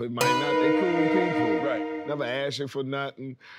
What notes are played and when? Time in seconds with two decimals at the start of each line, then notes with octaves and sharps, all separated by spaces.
0.21 D#4 A#4 B4 F5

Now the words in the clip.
It might not. They cool people. Right. Never ask you for nothing.